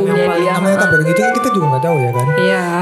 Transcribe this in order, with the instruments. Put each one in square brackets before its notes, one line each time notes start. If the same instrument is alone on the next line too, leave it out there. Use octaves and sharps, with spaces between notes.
[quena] G#4
C6
D5
F#6
C5
F#5
D6
A5
G5
B5
B4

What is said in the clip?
yang paling dia. Namanya tabrakan gitu kan kita juga nggak tahu ya kan? Iya,